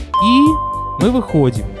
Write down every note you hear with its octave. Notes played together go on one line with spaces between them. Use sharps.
C6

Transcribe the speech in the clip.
И мы выходим.